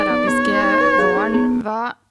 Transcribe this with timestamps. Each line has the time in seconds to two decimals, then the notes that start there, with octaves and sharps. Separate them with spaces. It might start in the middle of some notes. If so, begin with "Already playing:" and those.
Already playing: D#4 G#4 B4 D5
0.10 B3
0.27 B3 C#5
0.46 D#4
0.63 D#4
0.81 B4
0.99 G#4
1.16 D#4
1.34 B3